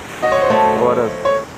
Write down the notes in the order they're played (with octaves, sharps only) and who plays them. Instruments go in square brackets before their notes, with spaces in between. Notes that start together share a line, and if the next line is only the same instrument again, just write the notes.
[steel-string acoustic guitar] F#4 [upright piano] D#5
[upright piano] C#5
C5
[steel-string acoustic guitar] A3 [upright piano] C#5
[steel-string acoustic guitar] F3
A3
[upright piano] C#5